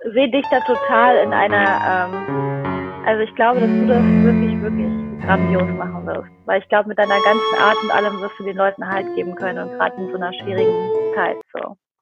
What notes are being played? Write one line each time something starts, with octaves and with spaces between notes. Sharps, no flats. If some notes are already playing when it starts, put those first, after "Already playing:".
A5
G#6
C#5
G#4
G#2
G#2
A#5
G4
C#3
F#2
F#3 A3
F2 A3
D2
F#2 F3
A4 C#6
F4
B3
F#4
A2
A4
E4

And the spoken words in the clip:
sehe dich da total in einer, ähm, also ich glaube, dass du das wirklich, wirklich grandios machen wirst. Weil ich glaube, mit deiner ganzen Art und allem wirst du den Leuten Halt geben können und gerade in so einer schwierigen Zeit so.